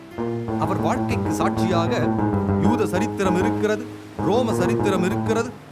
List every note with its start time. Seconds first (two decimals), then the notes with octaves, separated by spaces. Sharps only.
0.18 A#2
0.48 A2
0.64 G#2
0.79 A2
0.95 A2
1.11 G2
1.25 G#2
1.40 A2
1.57 A2
1.71 A2
1.87 B2
2.03 A2
2.19 G#2
2.33 G2
2.49 G2
2.65 G#2
2.96 G#2
3.25 G#2
3.41 G#2
4.19 G#2
4.34 A2
4.50 A#2
4.59 B2
4.64 A#2
4.80 G#2
4.96 A2
5.11 A2
5.26 G#2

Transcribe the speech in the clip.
அவர் வாழ்க்கைக்கு சாட்சியாக யூத சரித்திரம் இருக்கிறது ரோம சரித்திரம் இருக்கிறது